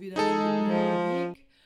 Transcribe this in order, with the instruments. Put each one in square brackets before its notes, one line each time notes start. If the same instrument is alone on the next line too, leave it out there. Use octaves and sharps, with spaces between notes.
[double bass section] G#3 [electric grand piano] D#4 G#4 A4
[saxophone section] F3